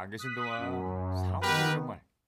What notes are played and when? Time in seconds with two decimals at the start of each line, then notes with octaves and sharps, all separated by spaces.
0.18 D#6 F#6 B6
0.57 F#2
1.43 D#3 B3 G4 A#4 B4